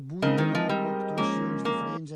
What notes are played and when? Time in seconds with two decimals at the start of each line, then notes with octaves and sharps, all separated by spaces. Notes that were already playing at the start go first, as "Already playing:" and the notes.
0.22 C#3 G#3 C4 D#4 A#4 D#5
0.38 D#3
0.55 F3
0.69 G3
1.17 F3 G#3 A#3 C#4
1.65 A#3